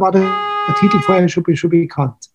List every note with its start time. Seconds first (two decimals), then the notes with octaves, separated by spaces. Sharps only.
0.20 G#4